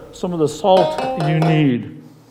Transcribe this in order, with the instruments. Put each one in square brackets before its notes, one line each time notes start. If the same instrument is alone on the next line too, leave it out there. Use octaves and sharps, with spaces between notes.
[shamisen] D#4
C4
F3
F3